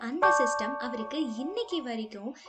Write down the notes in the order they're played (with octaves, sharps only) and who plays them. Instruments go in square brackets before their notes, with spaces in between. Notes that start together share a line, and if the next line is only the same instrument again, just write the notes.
[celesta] D5 A5 C#6 D6 G6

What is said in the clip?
அந்த சிஸ்டம் அவருக்கு இன்னைக்கு வரைக்கும்